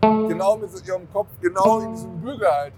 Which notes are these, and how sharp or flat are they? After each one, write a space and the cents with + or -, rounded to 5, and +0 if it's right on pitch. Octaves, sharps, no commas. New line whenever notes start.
A3 -20
A3 +30